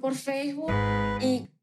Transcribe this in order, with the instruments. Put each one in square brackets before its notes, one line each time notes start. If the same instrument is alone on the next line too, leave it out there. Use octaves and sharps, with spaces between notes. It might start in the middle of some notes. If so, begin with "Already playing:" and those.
[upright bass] G#1 [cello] G#2 [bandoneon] B4